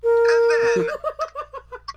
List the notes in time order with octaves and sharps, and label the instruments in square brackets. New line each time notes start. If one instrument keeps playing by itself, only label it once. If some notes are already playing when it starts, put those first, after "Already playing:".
[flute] A#4